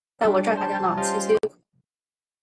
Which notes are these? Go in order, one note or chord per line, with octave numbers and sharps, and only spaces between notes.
G3 D4
C5 A5
C#4 F4 G4 C5 D#5